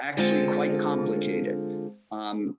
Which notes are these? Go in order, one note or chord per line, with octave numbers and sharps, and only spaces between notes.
D3 G#3 C4 F4 A4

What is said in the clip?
actually quite complicated. Um,